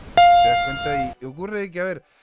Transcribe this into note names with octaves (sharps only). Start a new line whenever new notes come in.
F5